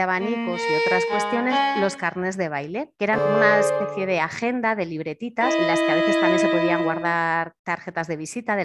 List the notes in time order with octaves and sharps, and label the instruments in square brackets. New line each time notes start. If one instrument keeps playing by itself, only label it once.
[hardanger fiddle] A#3
A#4
G#3
C#4
[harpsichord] D3 [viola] G#4 [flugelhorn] C5 [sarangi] D5
[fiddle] E4 D#5